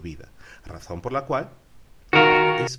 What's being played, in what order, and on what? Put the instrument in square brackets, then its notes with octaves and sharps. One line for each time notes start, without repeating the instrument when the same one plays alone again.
[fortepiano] D#3 F4 [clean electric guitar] F#4 A#4